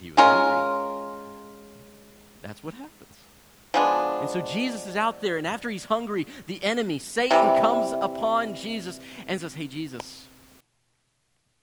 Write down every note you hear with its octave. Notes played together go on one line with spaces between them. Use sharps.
G#3 C#4 F4 A#4
F3 G#3 B3 D4
C3 E3 G3